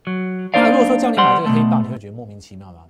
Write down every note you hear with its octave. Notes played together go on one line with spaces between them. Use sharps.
F#3
A#3 D4 D#4 C5 D5 F5
G3 C5 F#5 C6
B2 A3